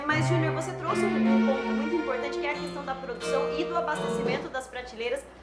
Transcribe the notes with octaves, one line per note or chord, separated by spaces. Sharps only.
C3
A3 F4 F#4
A#4
F4
F3 C4 F4
F3 A#3 D#4 A#4 C5 D5
E3 F#3 A3 A#3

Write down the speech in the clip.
Mas, Júnior, você trouxe um, um ponto muito importante que é a questão da produção e do abastecimento das prateleiras